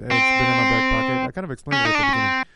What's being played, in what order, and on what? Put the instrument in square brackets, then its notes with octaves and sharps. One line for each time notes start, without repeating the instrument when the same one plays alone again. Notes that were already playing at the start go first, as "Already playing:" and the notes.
[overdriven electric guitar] C4
C#4
D#4
D4
C#4
C4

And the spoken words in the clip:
It's been in my back pocket. I kind of explained it at the beginning.